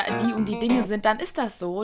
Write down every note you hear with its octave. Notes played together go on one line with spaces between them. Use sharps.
A#2 G#3 A#3 F#4 G#4
G4
C#2
A#3
F3 F#3 G#3 B3 C#4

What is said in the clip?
die und die Dinge sind, dann ist das so.